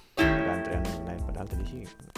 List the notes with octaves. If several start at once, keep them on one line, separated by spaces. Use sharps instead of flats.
D#3 A3 C#4 E4 G4 C#5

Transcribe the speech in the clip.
ada antrian online padahal tadi sih